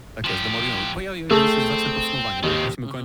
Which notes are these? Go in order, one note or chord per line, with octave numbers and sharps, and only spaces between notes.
F3 G4
A3 C4 G#4 E6
D#2 D#3 C4